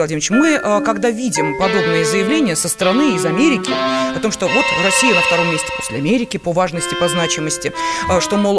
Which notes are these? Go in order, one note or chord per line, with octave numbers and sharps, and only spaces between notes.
F#4 D#5 F6 A6 D#7
D4 C#5
G4 C#5 A5 A#5 G#6 C7
A3
F#3
C4 E5
C5 C#5 A#5 E6
F4 C5
E4
D#4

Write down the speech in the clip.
Владимирович, мы, э, когда видим подобные заявления со стороны из Америки о том, что вот Россия на втором месте после Америки по важности, по значимости, э, что, мол,